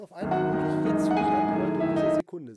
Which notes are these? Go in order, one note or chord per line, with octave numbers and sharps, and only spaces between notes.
G#1 F#2 D#3
F#4 F#5
G#1 F#2 D#3
F#2 E3 G#3 D#4
F#5
F#2 E3 G#3 D#4 G#4 G#5
F#2 D#3 A3 E4
F#2 D#3 A3 E4 E5
D#4 D#5